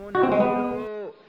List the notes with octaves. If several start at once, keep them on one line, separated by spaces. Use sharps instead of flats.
F#4
C4
G#3
B3